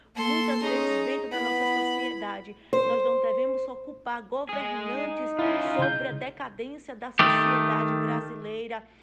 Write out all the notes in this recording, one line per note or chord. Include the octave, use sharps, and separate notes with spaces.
A#3 A4 C6
C#4 D#4 G#4
B3 E4 B5
C5
G#3 G#4
D#4
C#4 E4 F4
C#3 G6
D#3 A3 G4